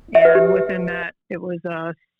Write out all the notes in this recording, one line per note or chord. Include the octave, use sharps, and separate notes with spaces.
E5
B4
G4